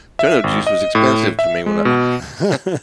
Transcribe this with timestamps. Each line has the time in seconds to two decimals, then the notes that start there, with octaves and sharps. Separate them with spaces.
0.19 E5
0.44 G#1
0.67 D#5
0.95 A2
1.39 E5
1.66 G#3
1.85 B2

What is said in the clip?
tomato juice was expensive to me when I.